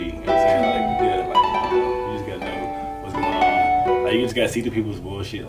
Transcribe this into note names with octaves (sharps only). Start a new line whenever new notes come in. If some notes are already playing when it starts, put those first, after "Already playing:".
Already playing: E4
E4 G4 B4 E5
F#5
F#4 A4
B5
A5
G5
A5
F#4 B4
D4 A4 G5
D4 A4 B5
A5
E5
F#5
F#4 B4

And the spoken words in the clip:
You know what I'm saying? Mhm. Like, you gotta, like, I don't know. You just gotta know what's going on. Like, you just gotta see the people's bullshit.